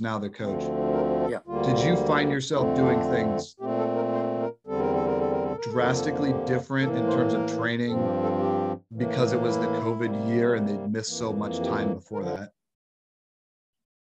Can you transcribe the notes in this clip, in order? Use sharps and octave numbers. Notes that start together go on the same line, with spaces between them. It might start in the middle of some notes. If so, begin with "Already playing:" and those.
D2 D3 F3 A3 C4
A#4
A4
D2 D3 G3 A#3 F4
F2 D3 A3 C4 E4
D4
A#2 A3 C4 G4
A4
A#4
C5
A#4
E2 D3 G3 C4 A4
A#4
A4
A#4
A4
A#4
A4
A#4
F2 D3 F3 A#3 A4
A#4
A4
G4
A2 E3 A#3 A4
C5
A#4
G2 F3 C4 A4
G4
A4
G4
A2 E3 A#3
E4
C3 G3 A#3
F2 E3 A#3
G4
A#4
D3 F3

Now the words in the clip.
now the coach. Yeah. Did you find yourself doing things drastically different in terms of training because it was the COVID year and they'd missed so much time before that?